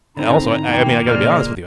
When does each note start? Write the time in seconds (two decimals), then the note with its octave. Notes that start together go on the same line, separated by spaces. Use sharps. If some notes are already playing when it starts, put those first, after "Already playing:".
0.17 G#2 D3 C4 D#4 E4 A#5
0.68 F2 D#3 A#3 G5
1.07 A#2 C#3 D#4 G#4 C5 D5 F6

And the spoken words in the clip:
also. I, I mean, I got to be honest with you.